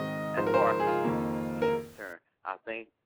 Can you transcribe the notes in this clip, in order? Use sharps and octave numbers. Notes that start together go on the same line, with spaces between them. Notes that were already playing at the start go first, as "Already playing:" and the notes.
Already playing: G#2 D#3 C4 D#5
G#1 G#2 F3 C5
A#4
C5
G#4
F4
F2 D#3 A#3
A#4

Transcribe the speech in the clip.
as far as the youth being concerned, I think